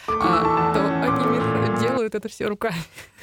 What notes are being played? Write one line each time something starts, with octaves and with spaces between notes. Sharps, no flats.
A3 D6
E3 C#6
E6
A3 A5
E2 A5
C#4
E2
A#2 D6
A3
A#2
A#2
A#2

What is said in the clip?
а, то они делают это все руками.